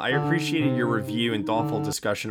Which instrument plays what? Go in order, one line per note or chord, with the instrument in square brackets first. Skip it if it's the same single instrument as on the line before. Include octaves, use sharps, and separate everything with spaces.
[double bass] D3 [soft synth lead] F4
[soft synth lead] D4
D#4
D4
[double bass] C3 [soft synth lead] D#4
[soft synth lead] D#4
D4
D#4
F4
D4
D#4
[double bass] D3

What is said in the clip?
I appreciated your review and thoughtful discussion